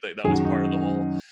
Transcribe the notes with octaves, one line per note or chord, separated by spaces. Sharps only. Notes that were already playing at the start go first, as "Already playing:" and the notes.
F#2 D#3 F#3 G#4
F#4
D#4